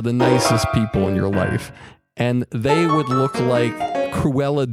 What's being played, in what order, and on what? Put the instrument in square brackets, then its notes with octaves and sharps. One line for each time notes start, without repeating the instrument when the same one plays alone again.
[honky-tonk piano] D#4 F4 G4 A#4 B4 C#5
E5 F5 G5 C#6 D#6
G3
F#1
[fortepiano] A4
C#6
E6
A#3
D#4
F5
C#4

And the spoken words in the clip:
the nicest people in your life. And they would look like Cruella